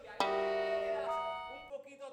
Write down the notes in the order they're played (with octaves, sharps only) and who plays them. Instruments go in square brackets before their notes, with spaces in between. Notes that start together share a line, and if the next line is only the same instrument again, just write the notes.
[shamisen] G3 [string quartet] F#4 A#4 [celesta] G4 D#6 [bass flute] E5
[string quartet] F#5 [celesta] A#5 D#6